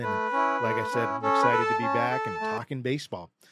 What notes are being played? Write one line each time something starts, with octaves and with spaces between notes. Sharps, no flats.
A3 B4
C#4 E4
A3
C#4 E4
C#4 A4
B4
A4
A5
C#4
A4
A3